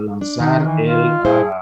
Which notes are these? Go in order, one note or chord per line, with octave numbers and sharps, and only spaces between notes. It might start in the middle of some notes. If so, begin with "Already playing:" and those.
D4
D#3 D#4
E3
F4
A#2 E4 G#4 C5